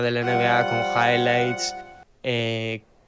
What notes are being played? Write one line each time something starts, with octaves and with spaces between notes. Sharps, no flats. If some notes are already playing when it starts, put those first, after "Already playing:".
F3 G3 F4 F#5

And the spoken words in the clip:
del NBA con highlights, eh,